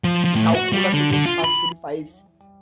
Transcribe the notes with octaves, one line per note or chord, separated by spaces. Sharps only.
F3
F3
A2
F#4
G3
D3
D3
F4
B5